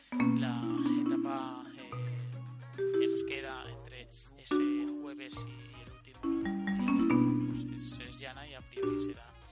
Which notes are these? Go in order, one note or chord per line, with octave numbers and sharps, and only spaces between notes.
B3
B2 A#3 C#4
E4
D4
C#4
B3 D4
C#4 E4
B2
G4
E4 G4
A#2
D4 F#4
A#2
C#4 E4
G3
G3
B3
A#3 C#4
E4
B2 B3 D4
G4
A#2 D4 F#4